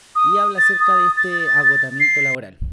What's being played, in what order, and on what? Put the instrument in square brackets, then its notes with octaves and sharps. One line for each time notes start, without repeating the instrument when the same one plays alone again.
[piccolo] D#6
A6
D#6
A6
C7